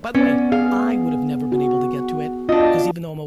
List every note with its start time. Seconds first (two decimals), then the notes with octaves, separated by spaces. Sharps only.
0.15 B3 C#4 D5
0.52 G#4 F5
1.52 F#4
2.49 D4 F4 D#5